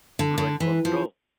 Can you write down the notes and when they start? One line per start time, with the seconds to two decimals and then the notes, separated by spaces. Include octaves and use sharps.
0.19 D3
0.38 D3
0.60 E3
0.85 F3